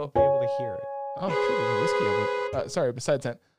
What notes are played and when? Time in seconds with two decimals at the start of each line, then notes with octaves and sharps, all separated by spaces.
0.16 C#5 G#5
1.29 G#4 B4 C5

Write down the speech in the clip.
won't be able to hear it. Oh shoot, there's a whiskey of it. Uh, sorry. Besides that,